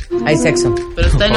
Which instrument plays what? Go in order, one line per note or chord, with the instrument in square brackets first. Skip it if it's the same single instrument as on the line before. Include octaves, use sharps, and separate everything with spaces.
[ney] F4
A#3
E4
B3
F4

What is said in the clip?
hay sexo. Pero está en.